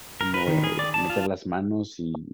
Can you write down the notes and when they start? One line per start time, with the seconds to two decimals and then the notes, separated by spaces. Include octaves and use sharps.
0.21 A#4
0.34 B4
0.48 D#3
0.64 G#4
0.79 D5
0.94 A5
1.10 F4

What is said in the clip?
como eh, meter las manos y,